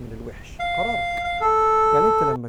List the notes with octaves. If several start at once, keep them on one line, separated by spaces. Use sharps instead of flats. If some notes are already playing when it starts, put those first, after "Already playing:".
F5
F5
A4